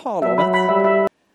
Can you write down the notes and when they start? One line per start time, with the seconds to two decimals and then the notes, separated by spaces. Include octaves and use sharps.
0.22 F#3 E5
0.38 B5
0.54 B5
0.69 G3 E5
0.84 E5